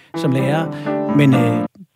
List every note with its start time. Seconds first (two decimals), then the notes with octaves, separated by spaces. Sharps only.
0.14 E3
0.38 G3 C4 G4
0.62 D3
0.85 A3 D4 G4
1.08 A2
1.32 F3 A#3 D4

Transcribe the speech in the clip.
som lærer. Men øh,